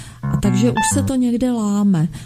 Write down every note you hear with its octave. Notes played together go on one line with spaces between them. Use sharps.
C#2
B2
A5
G2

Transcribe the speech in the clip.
A takže už se to někde láme,